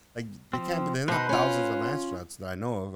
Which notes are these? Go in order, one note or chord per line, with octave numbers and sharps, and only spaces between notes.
F3 C4
B2 D#4 B4 C5
C#4 F4